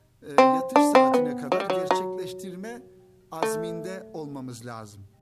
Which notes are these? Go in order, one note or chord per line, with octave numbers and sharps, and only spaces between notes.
C4
D4
C4
B3
F#3
G3
F#3
F#3
A3